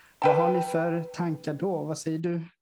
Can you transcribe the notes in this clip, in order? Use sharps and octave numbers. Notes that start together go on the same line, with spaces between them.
B4 G5 A5